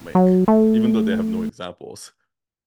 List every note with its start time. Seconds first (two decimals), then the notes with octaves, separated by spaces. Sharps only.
0.15 F#3
0.48 A3